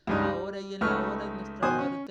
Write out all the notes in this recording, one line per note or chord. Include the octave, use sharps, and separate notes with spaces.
C#2 G2 D#4
G3
C#2 A3 D#4 B4 C#6 F6
B2 D#3 C5 G#5 D#6 F#6
C#4